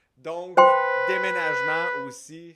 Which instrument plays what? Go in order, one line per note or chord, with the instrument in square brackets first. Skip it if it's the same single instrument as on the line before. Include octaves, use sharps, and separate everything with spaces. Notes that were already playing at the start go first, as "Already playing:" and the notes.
[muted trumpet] B4 [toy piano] C5 G5 C6